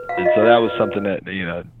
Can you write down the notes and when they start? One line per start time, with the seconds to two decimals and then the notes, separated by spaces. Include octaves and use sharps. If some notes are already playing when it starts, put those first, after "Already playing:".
Already playing: B4
0.09 F5
0.17 F4
0.26 D#5
0.42 F4 D5
0.67 B4
0.91 B4